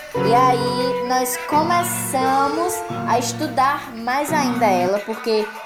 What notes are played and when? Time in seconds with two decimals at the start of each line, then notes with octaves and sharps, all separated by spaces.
0.14 C#3 F#3 B4
0.60 B4
1.52 A#2 F#3
2.21 A#4
2.44 A4
2.67 F4
2.90 A#2 F#3 F4
4.28 B2 F#3